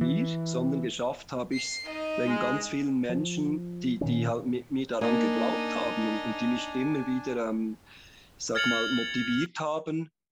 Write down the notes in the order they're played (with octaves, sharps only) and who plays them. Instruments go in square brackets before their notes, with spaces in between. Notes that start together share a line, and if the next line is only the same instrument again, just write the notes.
[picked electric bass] E3
[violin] C7
D#4 D#5
[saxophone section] G#3
[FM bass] F3
[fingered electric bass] A#2 D#3 C#4
[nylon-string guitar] A#3 [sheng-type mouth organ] D4 G#5 [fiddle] D#4
[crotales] F6 G#6 A6 C#7 F7 F#7